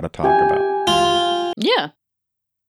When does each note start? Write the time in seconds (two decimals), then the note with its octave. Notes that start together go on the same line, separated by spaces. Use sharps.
0.23 G4 G#5
0.87 F4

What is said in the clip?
to talk about. Yeah.